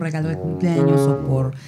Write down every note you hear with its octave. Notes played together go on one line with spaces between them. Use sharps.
F#2
C#3
D#2